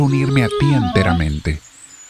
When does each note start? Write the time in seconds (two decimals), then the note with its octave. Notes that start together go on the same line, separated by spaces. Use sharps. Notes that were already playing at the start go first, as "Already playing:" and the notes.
0.08 F4
0.29 G#4
0.50 G#4
0.61 E4
0.72 D4
0.82 B3
0.93 A3
1.08 B3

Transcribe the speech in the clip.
unirme a ti enteramente,